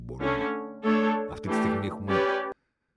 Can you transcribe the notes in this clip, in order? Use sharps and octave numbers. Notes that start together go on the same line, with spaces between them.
D3 A3 C#4
A3 D4 A4 C#5
E3 A3 D4 G4
C#4 G4 B4 D5